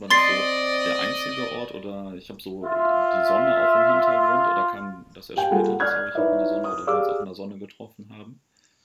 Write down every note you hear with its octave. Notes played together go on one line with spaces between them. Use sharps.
C4 D5 D#5 C6 A6 C7
F4 E5
G4 F5 G5 G#5
G3 A#3 F4 G#4 A4 F#5
D5 F6 F#6 G#6
D#4 E4 B4 C#5 D5 E5
D#6
G4 G#4 D5 F5 D6 E6